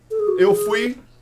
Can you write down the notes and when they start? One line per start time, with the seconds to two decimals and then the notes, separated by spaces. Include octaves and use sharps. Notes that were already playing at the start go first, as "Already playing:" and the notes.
0.11 A4
0.20 G#4
0.28 F#4
0.50 G#4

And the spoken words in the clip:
eu fui